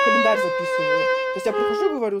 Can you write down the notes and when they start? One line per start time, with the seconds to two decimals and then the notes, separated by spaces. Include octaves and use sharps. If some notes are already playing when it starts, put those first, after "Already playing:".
Already playing: C#5
0.38 C5
1.52 G#4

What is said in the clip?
календарь записываю. То есть я прихожу и говорю,